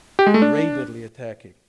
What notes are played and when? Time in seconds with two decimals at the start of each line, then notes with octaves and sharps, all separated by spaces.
0.19 G4
0.26 G#3
0.34 A3
0.42 D4